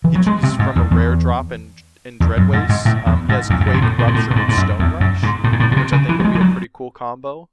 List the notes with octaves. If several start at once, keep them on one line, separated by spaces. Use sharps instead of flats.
E3
F#3
G#3
C3
G#2
E2
E2
E2
F#2
G#2
G#2
A2
E2
G#2
E2
E2
F#2
C3
A2
A2
G#2
A2
A2
G#2
G#2
F#2
E2
F#2
G#2
A2
G#2
A2
A2
C3
C#3
E3
F#3
G#3
E3
F#3